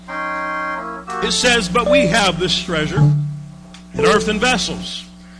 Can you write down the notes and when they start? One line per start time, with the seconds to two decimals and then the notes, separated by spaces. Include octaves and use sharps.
0.08 C#4 D#4 G5 C6
0.77 A#3 C#4 E4
1.07 A#3 F#4 G4 E6
1.24 A4
1.86 D5
2.97 D3
3.99 A4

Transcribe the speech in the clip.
it says, But we have this treasure in earthen vessels,